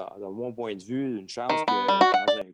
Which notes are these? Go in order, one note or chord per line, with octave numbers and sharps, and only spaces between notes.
D#3
B3
G3
F#4
F#5
D5